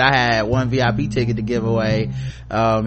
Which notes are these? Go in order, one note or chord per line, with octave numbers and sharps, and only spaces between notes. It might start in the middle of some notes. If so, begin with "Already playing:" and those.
D4
A#2
G#3
A#2
G3
C3